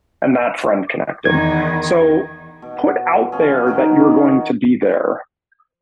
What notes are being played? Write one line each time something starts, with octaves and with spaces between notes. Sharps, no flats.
E2 D#3 G#6
B2
B2 F3 C#4 G#4
D#3 D#4 F#4 A#4
C#5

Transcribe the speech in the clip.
and that friend connected. So put out there that you're going to be there.